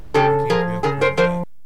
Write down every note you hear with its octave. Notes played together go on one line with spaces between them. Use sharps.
C#3 G4 A4
F3 G#4 A#4
C#3 G#4 A#4
A#4 C5
F3 A#4 C5